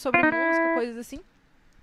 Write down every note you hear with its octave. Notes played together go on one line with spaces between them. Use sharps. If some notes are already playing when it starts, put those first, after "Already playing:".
F4
D#4
E4